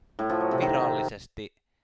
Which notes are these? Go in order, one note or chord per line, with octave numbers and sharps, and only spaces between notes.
A2
F3
F#3
C3
D#3